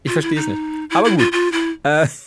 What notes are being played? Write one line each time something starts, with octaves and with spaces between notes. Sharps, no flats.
F4
E4
D#4
E4
E4
F4
F4
E4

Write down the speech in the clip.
Ich verstehe es nicht. Aber gut. Äh,